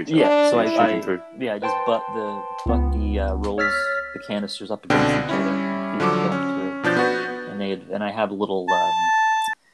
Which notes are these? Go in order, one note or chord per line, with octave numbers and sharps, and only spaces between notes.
D4
E4
B4 C5 G5 A5 C6
C#2 B3
C#5 E6 F6 A6 B6
C#2 B2 D3 C4 D4 G5
G3 C#4 E4
D3 F3 F#3 A4 D6
C#4
B2 F3 D4 G6 A6
B3 F#4 B4
A5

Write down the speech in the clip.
each other. Yeah, so I, You're I through. yeah I just butt the butt the uh, rolls the canisters up against each other and feed the film through, and they and I have a little um,